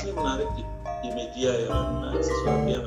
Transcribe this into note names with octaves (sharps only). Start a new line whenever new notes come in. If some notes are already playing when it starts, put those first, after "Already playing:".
D#5 A#5
D#5 F5
D4 E5 C6 E6 F#7 G7
D#4 E4 G4 A#4 B4
C6 D6 A#6 B6
D3 A3 A4 D5 F#5 C#7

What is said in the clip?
yeah. ini menarik di, di media ya karena sesuatu yang